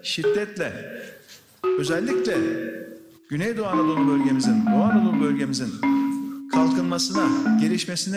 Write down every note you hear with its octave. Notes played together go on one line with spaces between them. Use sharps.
G#4
F#4
E4
F#4
E4
D#4
C#4
C4
A3
G#3
A3
C#4
C#4
C4
D#4
C#4
A3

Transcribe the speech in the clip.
şiddetle, özellikle Güneydoğu Anadolu bölgemizin, Doğu Anadolu bölgemizin kalkınmasına, gelişmesine